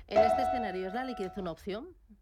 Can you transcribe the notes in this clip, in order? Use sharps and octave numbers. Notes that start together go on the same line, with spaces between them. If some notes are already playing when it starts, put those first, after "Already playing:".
E5 F#5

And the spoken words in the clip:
En este escenario, ¿es la liquidez una opción?